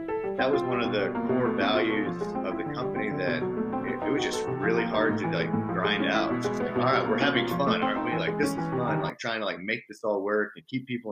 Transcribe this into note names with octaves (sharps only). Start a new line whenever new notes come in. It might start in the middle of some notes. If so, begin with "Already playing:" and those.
Already playing: E4
A4
G3
C4
F4
G3
B2
G3
A#3
B2
A3
C#4
F4
A4
F3
G#3
C4
E4
D3
G3
C4
D3
B2
F#3
A3
C4
B3
D#4
F#4
A4
C3
F3
A#3
D#4
A2
E3
G#3
A2
F3
G#3
C#4
E4
B2
G#3
B3
B2
G3
A#3
C#4
F4
F3
A3
C4
D#4
E3
G#3
C#4
E3
C3
D#3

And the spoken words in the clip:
that was one of the core values of the company that it, it was just really hard to like grind out. It's just like, all right, we're having fun, aren't we? Like this is fun, like trying to like make this all work and keep people